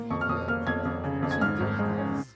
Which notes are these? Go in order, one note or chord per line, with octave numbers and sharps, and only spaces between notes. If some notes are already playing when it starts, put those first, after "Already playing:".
Already playing: A#3
F2 C#6
F6
F2 D#6
A#3 F6
F2 G#6
F2
C#3
F2
G#6
G#2 F6
G#1
G#3
C#4